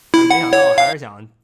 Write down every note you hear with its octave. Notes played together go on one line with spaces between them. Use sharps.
E4
F#5
C#5
F5